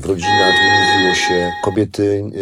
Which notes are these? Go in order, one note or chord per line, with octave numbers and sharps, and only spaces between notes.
G#5 A#6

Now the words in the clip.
W rodzinach nie mówiło się, kobiety